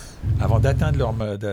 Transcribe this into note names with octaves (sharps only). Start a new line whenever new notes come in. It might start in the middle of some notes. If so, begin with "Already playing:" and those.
C2 F2 A2 C3